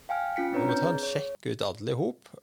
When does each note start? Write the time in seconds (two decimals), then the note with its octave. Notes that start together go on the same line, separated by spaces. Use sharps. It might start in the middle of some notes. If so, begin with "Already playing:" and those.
0.09 F5 G5 G#5 F6
0.36 C#4 F4 B6 C#7
0.52 C4 D4 B4 C#5 A#5
0.69 G6
0.84 G#4
1.03 C#5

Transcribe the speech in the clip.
vi må ta en sjekk ut alle i hop.